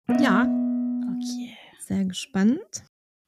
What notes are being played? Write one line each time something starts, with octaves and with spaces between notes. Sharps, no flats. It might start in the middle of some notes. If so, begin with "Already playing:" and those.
B3 A#4 B4 D#5 E5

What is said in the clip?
Ja, Okay. sehr gespannt.